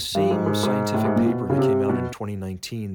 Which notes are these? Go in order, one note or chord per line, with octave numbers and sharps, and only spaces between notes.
G2
G#2
G#2
G#2
A2
G#2
A#2
B2
C#3
C3
B2